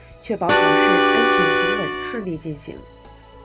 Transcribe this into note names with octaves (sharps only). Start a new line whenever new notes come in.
D4 F#4 G4 B4 D5